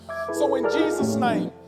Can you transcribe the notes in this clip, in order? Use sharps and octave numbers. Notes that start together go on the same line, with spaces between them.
E5 D6 G#6
E4 G#4 A4 B4
F#4 G#4 A#4 D5 A5 F6
D#4 F4 G#4
A2 A3 C#4 G4
F3 G3 B3 D4 D#4